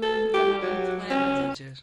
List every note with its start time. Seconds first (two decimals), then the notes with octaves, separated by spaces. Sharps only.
0.02 A4
0.34 G4
0.62 F#3
1.10 C#4